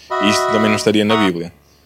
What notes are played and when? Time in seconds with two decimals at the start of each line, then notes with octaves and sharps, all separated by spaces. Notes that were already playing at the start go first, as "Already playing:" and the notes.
0.11 F#4 D#5 E5 B5
1.10 E5 F#5 A#5 C#6 D#6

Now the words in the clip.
E isto também não estaria na Bíblia.